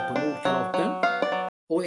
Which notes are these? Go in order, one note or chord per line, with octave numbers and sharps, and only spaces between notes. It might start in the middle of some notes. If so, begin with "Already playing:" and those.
Already playing: F3 G5
D4
F#3
F#3
B3 F5
D5
F#3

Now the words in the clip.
på Nordkalotten och